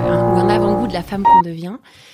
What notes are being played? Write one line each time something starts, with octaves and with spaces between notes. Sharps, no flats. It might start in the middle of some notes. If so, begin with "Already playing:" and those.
Already playing: A#1 A#2 F3
A#5